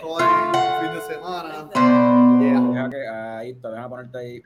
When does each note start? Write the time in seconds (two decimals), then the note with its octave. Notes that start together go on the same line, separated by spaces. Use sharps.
0.19 A3 F4
0.54 F#5
1.75 B2 B3 C5 D5